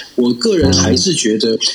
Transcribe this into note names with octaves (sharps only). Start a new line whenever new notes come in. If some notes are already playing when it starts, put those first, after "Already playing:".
F#2 C#3 F3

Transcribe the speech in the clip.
我个人还是觉得